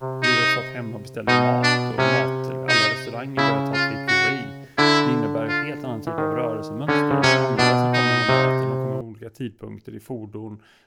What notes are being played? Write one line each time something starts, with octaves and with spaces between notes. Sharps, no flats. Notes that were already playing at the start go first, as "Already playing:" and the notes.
Already playing: C3
D#4
B2 D#4
D4
C3 C#4
D#4
C#3 E4
F4
F#4
D3 E4
F4
E3
D#3
D3 C#4
C#3
C3 C#4
B2 D4
D#4
C3